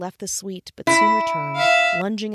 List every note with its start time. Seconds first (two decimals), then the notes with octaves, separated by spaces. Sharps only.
0.87 E4
1.56 E5 F5